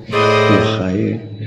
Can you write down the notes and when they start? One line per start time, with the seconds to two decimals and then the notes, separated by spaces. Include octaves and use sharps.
0.12 A2 E4 G#4 C5 D5 D#5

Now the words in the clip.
wah ae